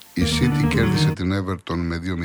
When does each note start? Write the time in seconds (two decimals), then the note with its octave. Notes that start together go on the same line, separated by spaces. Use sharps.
0.21 D#2 A#3
0.32 A#3
0.42 D3 B3
0.52 D4
0.63 D#2 A#3
0.74 G#3
0.83 D3 F#3
0.94 D#3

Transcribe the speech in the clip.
Η City κέρδισε την Everton με